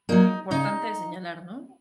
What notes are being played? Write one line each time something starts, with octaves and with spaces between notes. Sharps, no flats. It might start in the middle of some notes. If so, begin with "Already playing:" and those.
F#3 A#3 D#4
C#3 D#4